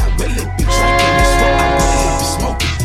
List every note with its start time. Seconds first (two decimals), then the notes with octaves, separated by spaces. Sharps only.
0.69 C#3 F4 C#5 C6
1.48 E3